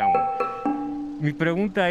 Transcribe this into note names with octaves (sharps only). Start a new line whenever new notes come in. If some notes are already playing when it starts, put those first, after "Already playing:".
Already playing: G5
A#4
A#4
D4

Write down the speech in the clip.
aún. Mi pregunta